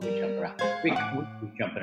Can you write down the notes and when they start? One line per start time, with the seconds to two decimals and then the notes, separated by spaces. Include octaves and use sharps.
0.01 G3 A#4
0.59 G#3 C5 F5 F#5 G#6
0.96 A2 F#5 D6